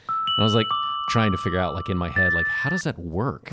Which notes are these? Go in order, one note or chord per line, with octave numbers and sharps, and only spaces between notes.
E6
F#7
D6
D6
A6